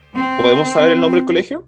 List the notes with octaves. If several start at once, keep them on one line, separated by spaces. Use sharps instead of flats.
C4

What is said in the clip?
¿Podemos saber el nombre del colegio?